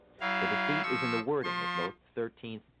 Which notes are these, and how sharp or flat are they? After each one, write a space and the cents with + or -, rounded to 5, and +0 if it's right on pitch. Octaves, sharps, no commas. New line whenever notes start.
F#3 +35 E4 +0 F5 +0
F3 +0 C#6 +0 E6 +0
F3 +20 C6 +40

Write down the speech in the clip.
The deceit is in the wording of both the 13th